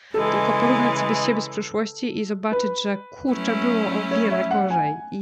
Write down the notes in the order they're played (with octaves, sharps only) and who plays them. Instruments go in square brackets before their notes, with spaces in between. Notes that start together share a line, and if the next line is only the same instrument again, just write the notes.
[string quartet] C#3 E3 G#3 [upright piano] A4
[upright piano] B4
[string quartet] F#3 A3 C#4 E4
[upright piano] C#5
E5
F#5
G#5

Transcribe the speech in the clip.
Tylko porównać sobie siebie z przeszłości i zobaczyć, że kurczę, było o wiele gorzej i